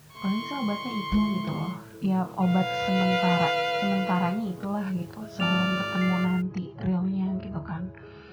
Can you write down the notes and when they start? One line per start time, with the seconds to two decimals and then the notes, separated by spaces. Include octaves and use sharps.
0.13 C6 C#6
1.12 G#3 F4
2.46 B4 F5
5.40 G#1 D5 A5 F6 F7
5.98 A6 C7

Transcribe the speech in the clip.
paling sih obatnya itu gitu loh. Ya obat sementara sementaranya itulah gitu sebelum ketemu nanti realnya gitu kan.